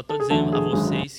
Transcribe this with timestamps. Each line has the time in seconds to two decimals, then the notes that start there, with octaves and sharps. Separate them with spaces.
0.09 A4
0.20 G#4
0.30 E2 D3 F#3 A3 A4
0.53 G#4
0.73 G#1 F#2 D3 G#3